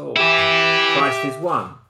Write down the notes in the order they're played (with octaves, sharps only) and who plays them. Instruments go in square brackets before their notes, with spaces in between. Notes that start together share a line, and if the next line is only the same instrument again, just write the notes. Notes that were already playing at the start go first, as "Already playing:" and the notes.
[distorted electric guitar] E3 E4 [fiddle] G4 E5